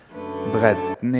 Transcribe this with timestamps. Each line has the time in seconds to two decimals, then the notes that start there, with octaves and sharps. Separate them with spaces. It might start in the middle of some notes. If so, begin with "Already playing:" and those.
0.12 F#2 D3 A3 B4
0.46 A4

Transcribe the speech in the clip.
bredden